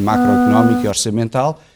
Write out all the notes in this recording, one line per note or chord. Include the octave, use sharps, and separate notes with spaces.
B3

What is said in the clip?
macroeconómico e orçamental